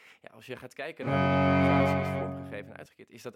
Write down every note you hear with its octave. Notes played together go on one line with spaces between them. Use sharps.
F#2 C#3